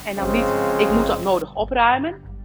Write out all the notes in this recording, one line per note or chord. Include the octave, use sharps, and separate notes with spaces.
C#3 F3 G#3 C4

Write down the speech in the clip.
En dan niet, ik moet dat nodig opruimen.